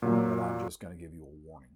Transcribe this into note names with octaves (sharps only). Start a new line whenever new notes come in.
A#2 F#3 A#3